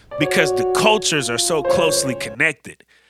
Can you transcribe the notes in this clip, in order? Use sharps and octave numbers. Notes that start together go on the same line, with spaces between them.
D5
F#4 C#5
F4
C5
C#5